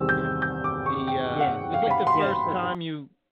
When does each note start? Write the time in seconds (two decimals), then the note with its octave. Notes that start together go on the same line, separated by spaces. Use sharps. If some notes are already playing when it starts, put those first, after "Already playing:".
Already playing: E2 C3 D#3 G3 C4 E6
0.09 G6
0.42 G6
0.64 D6
0.86 C#6
1.08 G5
1.40 F#5
1.74 F5
1.90 B5
2.07 C6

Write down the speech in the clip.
yeah. The uh Yeah, it was okay. like the first perfect. time you